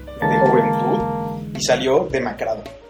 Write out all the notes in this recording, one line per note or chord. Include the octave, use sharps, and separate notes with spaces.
D3 E3 G#3 A#3 A5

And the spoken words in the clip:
de Joven. juventud, y salió demacrado.